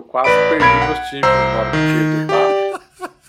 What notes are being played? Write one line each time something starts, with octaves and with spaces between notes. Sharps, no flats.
A1 B4 D5 B5 D7
B1 A#4 B5 G#6 D7
F#5
C2 C5 A#5 E6 C7
D#3
G4 D5